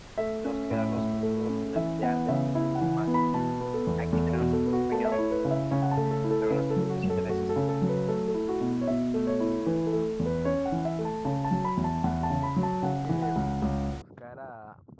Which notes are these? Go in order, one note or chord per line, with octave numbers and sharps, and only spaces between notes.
A3 E5
C#4
A2
A2
A3
C#4
E3 E5
B3 F#5
C#3 E5
E4 E5
F#5
E3
B3
B5
B2 A5
B3
A4
E2
E2 A4
F#4
B2
A4
B3
F#4
A3 A5
E5
C#5
E4
B4
C#3
E5
C#3 C#5
F#5
A5
A3
A4
E4
A4
A4
C#3 B4
A4
F#3
F#4
F#2
A4
A3 F#4
A4
C#3
A4
F#3
B4
A3 A4
A4
E4
F#4
B2
C#5
B2 E5
A3
C#5
E4
E3 B4
A4
A3
E2
B4
C#4 C#5
F#5
E3
E5
A3
A5
C#3 A5
A5
F#3
B5
E2
A5
E2 F#5
A5
C#3
B5
F#3
A5
C#3 F#5
E3
F#5
C#2
C#2